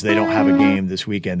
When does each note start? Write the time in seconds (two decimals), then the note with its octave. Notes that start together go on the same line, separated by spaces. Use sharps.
0.09 E4
0.38 C#4
0.59 C#4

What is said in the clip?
They don't have a game this weekend.